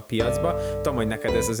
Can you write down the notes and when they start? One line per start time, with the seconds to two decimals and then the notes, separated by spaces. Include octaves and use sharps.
0.20 B1 G2 D3
1.28 C2 F2 B4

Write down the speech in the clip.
piacba. Tudom, hogy neked ez az